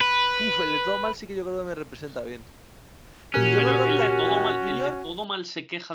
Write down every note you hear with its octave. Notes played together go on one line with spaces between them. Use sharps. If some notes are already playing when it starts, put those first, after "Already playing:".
B4
A#2 C#4 F#4 G4 A#4 F#6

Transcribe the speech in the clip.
Uf, el de todo mal sí que yo creo que me representa bien. Y yo Pero creo el que de, todo mal, el de todo mal se queja